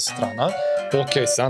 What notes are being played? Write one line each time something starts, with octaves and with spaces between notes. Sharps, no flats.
B2 B3 G5
C#5 A#5
C#5 D5 F5 F#5
G3 F4
B3 C4 F#4
F4 D5 F#5